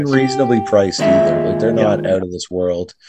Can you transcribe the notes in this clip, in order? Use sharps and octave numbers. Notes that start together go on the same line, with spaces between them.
G4
D#2 A#2 G#3 E5